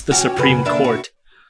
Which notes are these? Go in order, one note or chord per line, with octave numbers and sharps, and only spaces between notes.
C#4 F#4 G4
F#2 C#3 B4
A#3 D4 E5
F#4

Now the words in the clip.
the supreme court